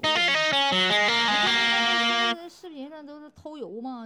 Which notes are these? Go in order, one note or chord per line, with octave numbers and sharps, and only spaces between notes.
D#4
F4
C#4
D#4
C#4
F#3
G#3
A#3
G#3
A#3